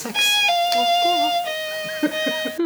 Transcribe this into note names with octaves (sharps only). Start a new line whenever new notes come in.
G#5
F5
D#5
D#5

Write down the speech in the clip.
sex. Akkurat.